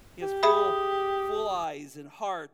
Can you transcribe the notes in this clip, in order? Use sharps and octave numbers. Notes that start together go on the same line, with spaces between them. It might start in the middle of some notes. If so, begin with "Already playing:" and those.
G4
G#4 E5 B5 D#6